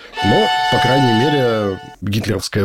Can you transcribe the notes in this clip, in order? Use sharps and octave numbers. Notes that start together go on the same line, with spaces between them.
A4 F#5